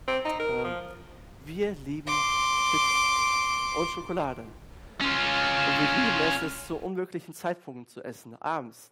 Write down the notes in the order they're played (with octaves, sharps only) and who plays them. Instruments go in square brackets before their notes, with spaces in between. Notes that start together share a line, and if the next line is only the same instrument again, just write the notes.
[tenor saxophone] C4
D#4
A#4
F3
[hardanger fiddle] C6 D6
[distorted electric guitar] C#4 F4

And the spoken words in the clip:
Ähm, wir lieben Chips und Schokolade. Und wir lieben es, es zu unmöglichen Zeitpunkten zu essen, abends.